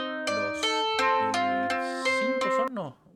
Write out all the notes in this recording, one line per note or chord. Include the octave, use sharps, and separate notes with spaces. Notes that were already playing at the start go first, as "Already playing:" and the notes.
Already playing: C4 D#4
D5
A4
C4
F4
C4
C5
C4